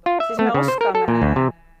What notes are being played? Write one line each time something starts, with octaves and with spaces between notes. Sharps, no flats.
F4
E5
A3
C#3
C5
A#4
A4
A#2
D2
C3